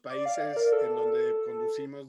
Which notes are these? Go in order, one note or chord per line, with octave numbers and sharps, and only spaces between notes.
D5
F5
D5
A#4
A4